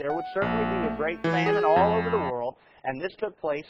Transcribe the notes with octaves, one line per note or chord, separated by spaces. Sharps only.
F#5
A#1
A3
E3
G#4
F2